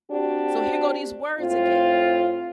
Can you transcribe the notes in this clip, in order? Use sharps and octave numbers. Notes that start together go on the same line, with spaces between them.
C4 D4 F#4 G4
A2 C4 F4